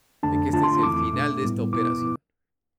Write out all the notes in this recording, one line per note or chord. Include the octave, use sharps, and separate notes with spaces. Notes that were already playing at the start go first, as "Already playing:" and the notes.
F2 D3 A3 D4 A5
E2 D3 A3 D4 F4 A5
C6
F2 E3 A3 C4 E4 D6
B2 A3 D4
A2 G3 B3 E4
E2 B2 B3 E4 D6